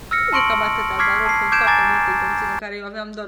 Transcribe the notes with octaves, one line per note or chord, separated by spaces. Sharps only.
E6 F6 A#6 C#7
A5 C6 C#6 D7 F#7
C#6 D6 F6 G#6 B6 C7
A5 C7
D6 G6 G#6 D7 E7
G#5 A#5 D6 A6